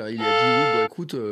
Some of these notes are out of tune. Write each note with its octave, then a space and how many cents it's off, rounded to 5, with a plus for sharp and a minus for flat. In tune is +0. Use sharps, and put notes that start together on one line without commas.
A4 +0 F5 +0